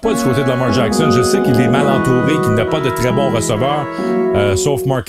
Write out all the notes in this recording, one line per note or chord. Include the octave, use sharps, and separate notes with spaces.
A#3 C#4 F#4 C#5 E5 G#5
G#3 B3
F#3 A#3 G#4 D#5 F#5
G#3 B3
A#3 C#4
A#3 C#4
G#3 B3
E3 G#3 F#4 B4 D#5
D#3 F#3
E4 A#4 E5
E3 G#3
E4 A#4 C#5 E5
F#3 A#3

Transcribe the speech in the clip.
pas du côté de Lamar Jackson. Je sais qu'il est mal entouré, qu'il n'a pas de très bons receveurs, sauf Mark